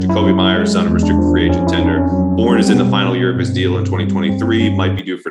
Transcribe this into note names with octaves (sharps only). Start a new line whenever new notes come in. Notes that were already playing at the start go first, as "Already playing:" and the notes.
Already playing: F#2
E4
F#3
G#3
E2
D4
F3
F2 C#4
E4
F2 D#4
D4
C#4
F#3
G3 C#4
C4
B3
B2
C4
B2
G2
G2
G3
G2 C4
G2 C#4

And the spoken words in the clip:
Jakobi Meyers on a restricted free agent tender. Bourne is in the final year of his deal in 2023, might be due for